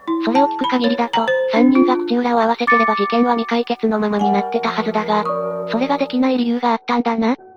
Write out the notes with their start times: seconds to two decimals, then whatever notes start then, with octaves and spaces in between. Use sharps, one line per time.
0.08 E4
0.35 A5
0.64 B5
0.84 C#5
1.13 A#5
1.28 C5
1.56 D4
1.75 F4
2.67 D6 A6 C#7
4.19 G3 A#4 F#5 G#5
4.59 F#2 F3
5.25 D5 C#6 D#6